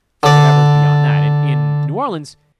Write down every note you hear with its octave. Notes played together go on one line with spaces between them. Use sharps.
D3 D5